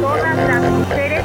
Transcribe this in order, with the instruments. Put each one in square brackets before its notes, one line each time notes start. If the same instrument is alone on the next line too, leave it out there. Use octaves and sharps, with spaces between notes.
[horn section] C3 F3 C4 F4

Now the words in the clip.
todas las mujeres